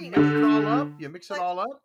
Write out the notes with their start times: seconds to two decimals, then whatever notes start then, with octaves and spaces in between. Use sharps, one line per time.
0.16 D3